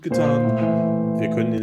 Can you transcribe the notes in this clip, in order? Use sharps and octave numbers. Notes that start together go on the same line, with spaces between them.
A#2 C5
A2
E3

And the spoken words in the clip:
getan. Wir können ihn